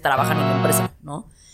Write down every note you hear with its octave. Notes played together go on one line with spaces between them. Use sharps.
D5
A#2 F#3 D#5
D#5
E5
E5